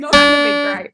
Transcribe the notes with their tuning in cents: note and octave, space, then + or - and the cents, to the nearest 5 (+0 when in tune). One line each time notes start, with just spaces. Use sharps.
D4 -30